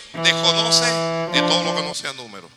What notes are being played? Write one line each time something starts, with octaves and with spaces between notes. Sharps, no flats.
E3
F3 D4